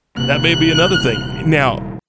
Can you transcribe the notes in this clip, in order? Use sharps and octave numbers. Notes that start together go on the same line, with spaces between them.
D#1 C3 A#3 F#6